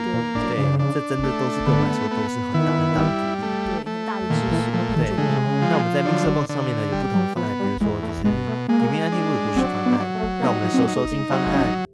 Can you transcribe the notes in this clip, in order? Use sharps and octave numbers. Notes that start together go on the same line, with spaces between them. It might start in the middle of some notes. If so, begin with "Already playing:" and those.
Already playing: A#3
A#2
A2 D4
C#3
D4
A3
D3 B3
B3
D#3 E4
G3
A3
A3
A#2 D#3
E3
F3 A3
D#3
D3 G#3
C#3
C3
C#3
F3
D3 F#3
D3
G3
F#3
F3 B3
G3
E2 G#3
A3
B2 G#3
A3
G#3 A#3
D4
F#3 C4
B3
F#3
A3
B3 D#4
C4
D#4
F#3 C4
C#4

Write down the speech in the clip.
对，真的对，这真的都是对我们来说都是很大很大的鼓励。对，很大的支持，很重要。那我们在 Mixer Box 上面呢，有不同的方案，比如说就是平平安听鬼故事方案，让我们收收金方案，